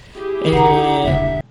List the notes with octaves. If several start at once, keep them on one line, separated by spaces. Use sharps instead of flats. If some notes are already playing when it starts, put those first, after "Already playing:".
E4 G4 G#4
D3 D#4 F#5 A#5
E1 D3 E5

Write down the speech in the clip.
Eh,